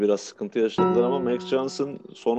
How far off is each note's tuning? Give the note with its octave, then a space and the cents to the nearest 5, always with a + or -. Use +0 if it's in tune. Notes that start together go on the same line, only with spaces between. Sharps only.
F#3 -20 A#5 +40 E6 +0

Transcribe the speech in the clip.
biraz sıkıntı yaşadılar ama Max Johnson son